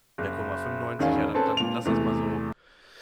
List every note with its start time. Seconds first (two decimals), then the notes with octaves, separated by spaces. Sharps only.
0.18 F#1
0.99 E1 D#3 C#4 F5
1.34 C4 C#4 A4 B4 A5
1.57 A#2 F7
1.85 E2 C3 E3 A3